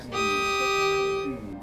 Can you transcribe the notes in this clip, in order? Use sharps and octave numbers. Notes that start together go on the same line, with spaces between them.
G4 D#6